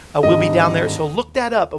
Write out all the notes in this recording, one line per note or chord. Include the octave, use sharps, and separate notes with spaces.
G#1 G2 D#3 G3 D#5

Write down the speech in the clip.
uh, will be down there. So look that up.